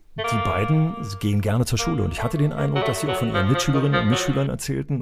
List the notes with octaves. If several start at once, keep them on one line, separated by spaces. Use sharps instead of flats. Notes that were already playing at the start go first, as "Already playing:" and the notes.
A3
A#3
A#3
A3
A#3
F#3
A3
F#3
F3
F3
D#3
F3
F#3